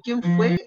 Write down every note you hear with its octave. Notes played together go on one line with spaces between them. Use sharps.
F3